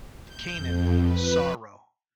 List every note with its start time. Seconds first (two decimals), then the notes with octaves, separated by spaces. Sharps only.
0.24 G6
0.56 F2
1.01 B4